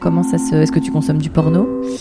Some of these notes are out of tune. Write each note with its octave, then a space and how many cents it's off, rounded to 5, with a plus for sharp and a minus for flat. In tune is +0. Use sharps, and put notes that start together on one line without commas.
A3 +20 C4 +15 F4 +0
C4 +0 G4 -10 B4 +0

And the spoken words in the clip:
Comment ça se Est-ce que tu consommes du porno?